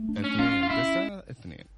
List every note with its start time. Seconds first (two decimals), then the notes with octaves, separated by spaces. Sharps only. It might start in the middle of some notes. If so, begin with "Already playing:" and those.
Already playing: A3
0.09 D4
0.24 C#4
0.39 C#4 F4
0.63 F4
0.70 C#4 E4